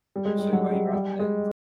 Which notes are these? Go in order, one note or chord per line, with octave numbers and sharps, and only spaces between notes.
G3
G#3
G3
F#3
G3
G3
G#3